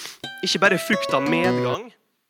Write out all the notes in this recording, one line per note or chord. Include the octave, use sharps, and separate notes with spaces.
G5
E5
C#5
B4
B3
B2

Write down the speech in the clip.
ikke bare er frukt av medgang,